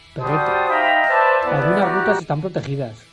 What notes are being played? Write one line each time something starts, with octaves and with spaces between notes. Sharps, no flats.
G3 F#4 G4 C5 A5 D#6
D#4 E5 F5 G5 A#5 B5
B4 C5 D5 E5 A5
B3 E4 D5
F#4 G4 D5 F#5 A#5